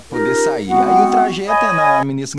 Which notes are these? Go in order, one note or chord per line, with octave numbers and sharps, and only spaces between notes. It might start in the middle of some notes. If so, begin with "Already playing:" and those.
C#4 D#4 F4 G4 A#4
G#3 B3 C4 E4 F#4 F#5
C#5 D#5 G#5 B5